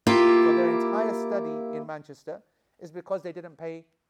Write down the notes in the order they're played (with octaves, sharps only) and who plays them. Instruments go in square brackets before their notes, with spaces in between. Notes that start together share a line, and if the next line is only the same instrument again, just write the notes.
[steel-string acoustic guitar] A#3 E4 F4 G4